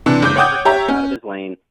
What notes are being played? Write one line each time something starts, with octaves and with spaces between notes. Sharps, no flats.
C3 E3 D4
F#1 D6 G6
C#5 F#5 G5 D6 D#6 G6
G4 C#5 E5 A#5
C#4